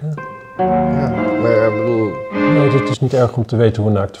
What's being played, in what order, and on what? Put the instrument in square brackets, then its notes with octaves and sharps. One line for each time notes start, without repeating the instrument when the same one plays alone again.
[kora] C5
[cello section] D#2 [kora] F#3
[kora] G#2 E4 F5 [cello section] C5
[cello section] G#3 D4 C5